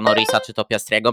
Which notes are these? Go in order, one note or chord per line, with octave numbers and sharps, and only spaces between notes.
D#5
A4
C5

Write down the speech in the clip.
Norrisa, czy to Piastriego.